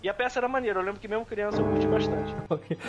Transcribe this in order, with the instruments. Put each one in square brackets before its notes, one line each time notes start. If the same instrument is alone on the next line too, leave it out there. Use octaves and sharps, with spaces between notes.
[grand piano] D2 G#2 G3 A3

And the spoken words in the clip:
E a peça era maneira. Eu lembro que mesmo criança eu curti bastante. Ok.